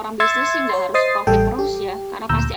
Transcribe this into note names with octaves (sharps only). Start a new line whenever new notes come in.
E5 C6 E6 G#6 A6 C#7
C#5 C6
C5 D#5 D#6 A6 C7
A1 G3 A4 G5
G4
D2 A#2 A#5 E6 G6